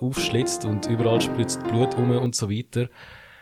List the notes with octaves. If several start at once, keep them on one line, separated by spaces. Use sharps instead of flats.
F2 D#3 F4
F4
D4
D#4
F4
D4
F2 C3 D#3 D#4
F4
G4
G#4